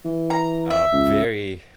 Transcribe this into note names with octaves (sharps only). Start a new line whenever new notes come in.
E3
A#5
E5
C#2